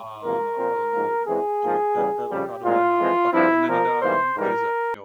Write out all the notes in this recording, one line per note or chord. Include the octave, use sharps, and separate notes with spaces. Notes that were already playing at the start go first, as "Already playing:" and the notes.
E2 C3 F3 A#3 A#4
A#2 F3 C4
G#2 F3 A#3
E2 E3 G#3 C4 G#4
G#2 F3 A#3
E2 C#3 G3
F2 C#3 G3 G4
C2 A#2 G#3 C4 F4
F2 E3 G#3 C4
G2 F3 C4 E4
A#2 F3 A#3 A#4
G#2 E3 G3 A#3 C5
G#2 E3 G3 A#4